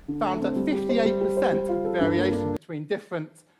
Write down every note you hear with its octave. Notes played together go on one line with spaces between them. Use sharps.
D3
A3
C4
G3
G4
C5
G3
G4
C5
G3
F4
A4
G2
A#3
D4